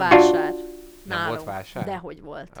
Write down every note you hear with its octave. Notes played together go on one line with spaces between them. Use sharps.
D4 F4 F#4